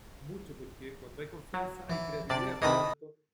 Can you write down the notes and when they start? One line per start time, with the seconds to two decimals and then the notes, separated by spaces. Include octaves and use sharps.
1.54 F#3
1.90 E3
2.30 C3 D5 A5
2.62 C3 D#3 E3 D#5 A5 B5